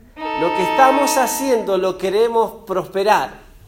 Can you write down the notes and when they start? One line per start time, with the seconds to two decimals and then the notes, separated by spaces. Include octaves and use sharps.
0.18 D#4 A4